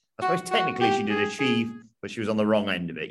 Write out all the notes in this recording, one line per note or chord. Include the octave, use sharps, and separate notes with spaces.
F#4
F#4
G4
G#4
G#4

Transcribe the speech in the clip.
I suppose technically she did achieve, but she was on the wrong end of it.